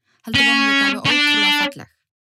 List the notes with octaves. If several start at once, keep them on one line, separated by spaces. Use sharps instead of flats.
C#4
C#4
D4